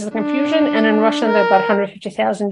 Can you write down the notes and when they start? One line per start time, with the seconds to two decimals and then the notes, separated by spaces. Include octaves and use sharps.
0.16 D4
1.26 A#4